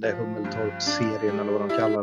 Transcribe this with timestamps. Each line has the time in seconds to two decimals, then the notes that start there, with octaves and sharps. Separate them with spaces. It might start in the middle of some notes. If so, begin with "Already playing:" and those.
0.03 F3
0.44 G2
0.86 D4
1.28 G3
1.69 E4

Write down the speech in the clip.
det är Hummeltorp-serien eller vad de kallar